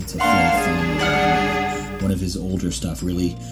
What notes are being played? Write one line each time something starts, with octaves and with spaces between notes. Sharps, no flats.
A#3 D4 F5 F#5 C6
G3 D4 G#4
D5 F#5 F6